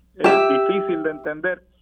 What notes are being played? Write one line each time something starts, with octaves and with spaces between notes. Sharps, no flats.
G4 E5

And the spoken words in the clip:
eh, difícil de entender